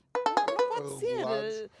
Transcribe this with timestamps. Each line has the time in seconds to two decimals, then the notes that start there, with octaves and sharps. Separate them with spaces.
0.15 B4
0.26 A4
0.37 G#4
0.48 C#5
0.59 B4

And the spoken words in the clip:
não pode ser.